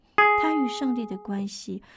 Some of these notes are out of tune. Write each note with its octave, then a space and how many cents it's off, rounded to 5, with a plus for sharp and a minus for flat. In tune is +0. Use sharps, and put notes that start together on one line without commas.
G#4 +5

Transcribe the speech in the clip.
他与上帝的关系